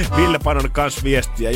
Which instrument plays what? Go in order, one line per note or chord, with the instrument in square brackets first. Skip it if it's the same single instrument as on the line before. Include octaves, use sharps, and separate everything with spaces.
[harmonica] B3 D4